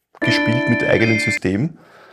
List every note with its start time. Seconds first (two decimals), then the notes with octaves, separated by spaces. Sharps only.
0.22 D4 E4 A6 D7 G7
1.00 G6 C7 D#7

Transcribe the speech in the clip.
gespielt mit eigenen Systemen,